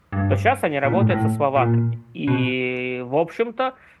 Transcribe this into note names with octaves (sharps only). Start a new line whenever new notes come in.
G2
A#2
A2
G#2
A2
A#2
B2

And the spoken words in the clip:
то сейчас они работают со словаками. И, в общем-то,